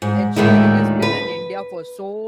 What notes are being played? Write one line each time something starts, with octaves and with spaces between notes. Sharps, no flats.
G#2
D2 A2 D#3 G#3 E4
B4